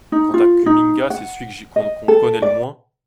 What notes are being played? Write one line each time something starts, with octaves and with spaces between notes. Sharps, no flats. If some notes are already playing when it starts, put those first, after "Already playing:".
D#4
F4
D#4
F#5
D#5
A4
D5